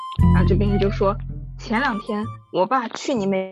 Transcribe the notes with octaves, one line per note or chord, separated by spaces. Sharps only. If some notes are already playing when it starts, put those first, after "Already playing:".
F1 F2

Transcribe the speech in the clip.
然后这病人就说：“前两天我爸去你们